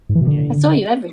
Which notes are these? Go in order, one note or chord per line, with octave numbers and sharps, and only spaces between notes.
G#2
E3
B2
D3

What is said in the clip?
Yeah I saw you every